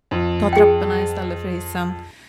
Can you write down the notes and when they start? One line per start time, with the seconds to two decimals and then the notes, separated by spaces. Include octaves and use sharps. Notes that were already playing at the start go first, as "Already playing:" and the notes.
0.11 F2
0.53 G#4 G5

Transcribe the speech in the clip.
Ta trapporna istället för hissen.